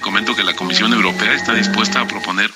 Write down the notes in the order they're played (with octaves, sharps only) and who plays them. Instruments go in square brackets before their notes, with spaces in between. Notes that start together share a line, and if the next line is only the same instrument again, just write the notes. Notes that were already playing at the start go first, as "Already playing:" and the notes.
Already playing: [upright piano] A#6
A#6
[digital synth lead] F#3
[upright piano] B6
A#6
A#6
[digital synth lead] A#3 [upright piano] F#6
[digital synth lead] G3 [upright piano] G6
[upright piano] A#6
B6
A#6